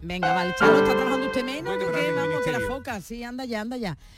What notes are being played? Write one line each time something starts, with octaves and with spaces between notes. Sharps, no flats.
C5 F#5
D3 G3 F6
B4